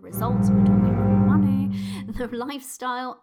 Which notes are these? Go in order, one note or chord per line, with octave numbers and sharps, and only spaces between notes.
A#1 G#2 G3